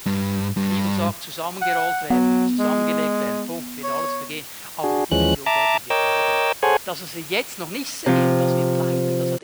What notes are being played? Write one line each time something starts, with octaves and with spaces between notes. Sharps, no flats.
G2
G2
F#5
F#3 B3
G#3
C#5
D4 F#4 G#4
D#2 E3 F3 G#3 C#4 F#6
E5 A5 A#5 D6
A#4 C#5 D#5 G5 D6 E6
G#4 A4 C5 C#5 F#5 G#5
C3 F3